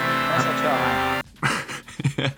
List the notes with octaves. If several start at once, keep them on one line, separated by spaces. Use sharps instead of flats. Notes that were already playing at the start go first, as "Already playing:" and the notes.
Already playing: C3 E3 A3 D4 C5 E5
C3 E3 A3 D4
E2 C3 G3 C4 D5 F5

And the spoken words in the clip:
Masser af tør regn.